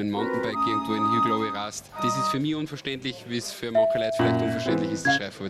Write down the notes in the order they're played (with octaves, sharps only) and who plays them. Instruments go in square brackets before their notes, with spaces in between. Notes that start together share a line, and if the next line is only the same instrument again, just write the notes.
[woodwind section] C4 F4 F#4 A#4 B4
A3 C#4 A#5 D#6
G3 D#5 A#5 D#6
[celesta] E5
[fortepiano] F#2 A#2
E3 B3 C4
[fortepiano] C#3 F5 [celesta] G#6